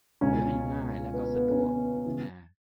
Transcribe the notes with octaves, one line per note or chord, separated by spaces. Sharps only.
C#2 B2 C#4
B3
B3
C#4
B3
C#3 E3